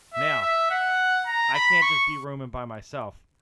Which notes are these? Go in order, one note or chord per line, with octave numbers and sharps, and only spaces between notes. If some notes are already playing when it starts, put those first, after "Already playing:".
E5
E5
F#5
A#5
B5
C#6